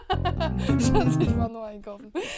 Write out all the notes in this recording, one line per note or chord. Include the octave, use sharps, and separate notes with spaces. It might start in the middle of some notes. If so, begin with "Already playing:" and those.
F1
B1
E2 C3 C#4
D2 G2 D3 C4
C3 D#3
F#1 E2 G2 A#3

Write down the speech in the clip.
Schatz, ich war nur einkaufen.